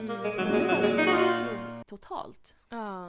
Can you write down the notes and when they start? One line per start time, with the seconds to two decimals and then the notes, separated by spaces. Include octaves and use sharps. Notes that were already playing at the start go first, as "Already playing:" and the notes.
Already playing: A#2
0.09 A#3
0.24 G#3
0.38 G#2 F#3
0.49 A#2 G#3
0.68 F#3
0.72 A#2
0.83 A#2 G#3
0.98 D#4
1.07 F#4
1.13 F4